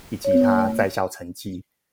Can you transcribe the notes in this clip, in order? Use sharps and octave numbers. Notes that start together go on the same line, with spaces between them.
C#5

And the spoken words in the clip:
以及他在校成绩，